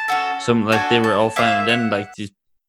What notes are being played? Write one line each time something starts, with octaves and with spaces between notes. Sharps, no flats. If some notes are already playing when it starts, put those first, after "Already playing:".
Already playing: A5
C#4 F#4 A4
D4 F#4 A4 G#5
A5
A#3 D4 F4 E5
F#5